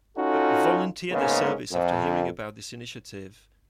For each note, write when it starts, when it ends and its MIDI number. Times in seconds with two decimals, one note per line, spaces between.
0.17 0.87 61
0.17 0.87 63
0.17 0.87 65
0.17 0.87 66
0.17 0.87 69
1.12 1.54 44
1.12 1.54 49
1.12 1.54 56
1.12 1.54 58
1.12 1.54 59
1.12 1.54 61
1.72 2.28 41